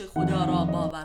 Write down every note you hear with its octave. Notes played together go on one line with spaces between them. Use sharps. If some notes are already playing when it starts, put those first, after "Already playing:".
F2 D#3 F#5
F2 D#3
D#5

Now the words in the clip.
خدا را باور